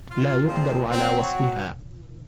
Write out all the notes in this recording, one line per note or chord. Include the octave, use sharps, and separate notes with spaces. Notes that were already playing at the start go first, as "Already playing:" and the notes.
F4
A#2 F3 G#3 C4
F#3 C4
F#3 F#4 C#5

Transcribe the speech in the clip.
لا يقدر على وصفها.